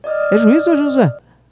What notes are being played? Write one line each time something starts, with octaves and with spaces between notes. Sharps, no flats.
D5 D#5 D#6 F6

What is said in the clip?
É juiz ou Josué?